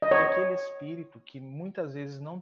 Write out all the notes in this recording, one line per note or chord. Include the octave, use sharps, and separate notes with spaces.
D#5
C#5